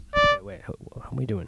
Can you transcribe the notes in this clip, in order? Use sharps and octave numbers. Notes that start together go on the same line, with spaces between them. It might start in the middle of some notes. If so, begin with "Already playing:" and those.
D5